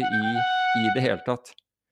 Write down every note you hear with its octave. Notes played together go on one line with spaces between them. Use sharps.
F#5
G6
G5
F#5